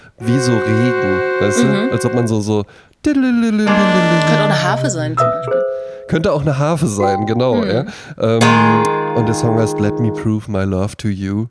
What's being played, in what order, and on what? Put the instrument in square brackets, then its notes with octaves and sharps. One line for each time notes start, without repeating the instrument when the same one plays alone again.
[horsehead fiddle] F#4 C5
[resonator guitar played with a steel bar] G#3 A#3 [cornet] D4 [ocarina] D#5
[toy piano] B4 E5 D#6 E6
G#4 C5
F#4 G5
[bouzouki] D#3 G#3 F4 G#4